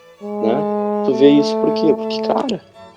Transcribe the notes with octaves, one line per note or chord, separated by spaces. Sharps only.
G#3
A3
A3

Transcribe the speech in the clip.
né? Tu vê isso por quê? Porque, cara,